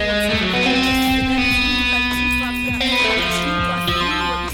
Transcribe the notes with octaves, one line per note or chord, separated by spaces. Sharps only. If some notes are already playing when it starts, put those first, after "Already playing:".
Already playing: G#3
A3
F#3
B3
C4
B3
C4
B3
A3
F3
F3